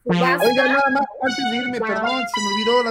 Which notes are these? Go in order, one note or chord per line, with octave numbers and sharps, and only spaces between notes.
F3
G#5
F#5
A3
F5
B5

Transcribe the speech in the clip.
subasta. Oiga, nada más, antes de irme, perdón, se me olvidó la